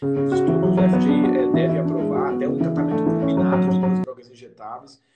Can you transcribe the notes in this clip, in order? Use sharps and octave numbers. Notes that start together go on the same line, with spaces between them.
C#3
C#3
F#4
E3
F#3
F#3
B3
D4
F#4
F#4
E3
E4
D4
G#3
F#4
B3
C#3
E3
D4
A3
E3
C#4
F#3
F#3
F#3
F#3